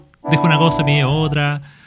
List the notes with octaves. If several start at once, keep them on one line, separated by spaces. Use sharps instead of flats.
B3 D4 E4